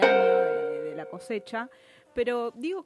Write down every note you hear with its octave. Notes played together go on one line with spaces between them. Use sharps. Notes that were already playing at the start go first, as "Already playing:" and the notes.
A#4 C5 F#5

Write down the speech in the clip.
año de, de la cosecha, pero digo